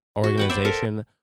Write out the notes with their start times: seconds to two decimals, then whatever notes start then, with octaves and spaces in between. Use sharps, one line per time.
0.24 F#4
0.38 B4 F#5 G5
0.49 C5 D5 E5
0.65 A4 A#4